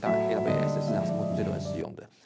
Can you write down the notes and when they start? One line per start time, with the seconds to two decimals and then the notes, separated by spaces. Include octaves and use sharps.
0.05 A2 F#3 A3 E5
0.47 D#2 D3 G3 D#5
0.88 A2 F3 G#3 E5
1.09 D5
1.19 D#5
1.29 F#2 D3 G3 E5
1.65 D5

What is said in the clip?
当然 AWS 实际上是最多人使用的。